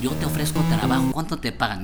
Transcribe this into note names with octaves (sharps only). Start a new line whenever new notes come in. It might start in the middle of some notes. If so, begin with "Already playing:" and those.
D#2
E3
C3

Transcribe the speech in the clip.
Yo te ofrezco trabajo, ¿cuánto te pagan?